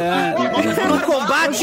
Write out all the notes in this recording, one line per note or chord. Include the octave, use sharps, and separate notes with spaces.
F#5
C#3 G5
B2 E5
G2
A2
G2
F#2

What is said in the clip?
né? No combate.